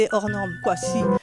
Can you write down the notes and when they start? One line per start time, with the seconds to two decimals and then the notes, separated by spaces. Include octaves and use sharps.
0.11 F#6
0.28 B2 A6
0.64 F#5
0.83 F#3 C5
1.00 D#3 F3 G3 F4 G#4 B4